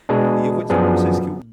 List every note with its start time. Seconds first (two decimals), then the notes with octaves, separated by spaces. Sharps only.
0.09 B2 G#3 D4 G#4
0.70 F#2 F3 B3 D4 G#4